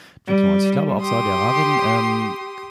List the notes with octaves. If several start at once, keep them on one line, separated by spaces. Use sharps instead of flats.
G3
G4 C6 D#6